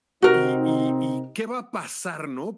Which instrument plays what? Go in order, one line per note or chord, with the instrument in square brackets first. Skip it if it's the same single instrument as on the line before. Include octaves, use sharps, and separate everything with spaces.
[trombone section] C3 C4 D#4 [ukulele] F#4 A#4